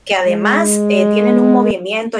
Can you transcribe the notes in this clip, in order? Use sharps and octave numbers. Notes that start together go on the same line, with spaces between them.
G#3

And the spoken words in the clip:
que además eh, tienen un movimiento